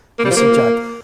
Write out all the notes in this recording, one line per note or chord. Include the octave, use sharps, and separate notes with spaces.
A#3
G3
F3
A#3